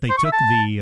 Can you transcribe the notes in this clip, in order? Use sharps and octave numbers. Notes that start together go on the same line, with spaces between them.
C5
C#6
E5
A5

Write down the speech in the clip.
they took the